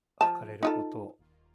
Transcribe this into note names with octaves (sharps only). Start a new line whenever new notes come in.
F3 A5
D#4 F4 A4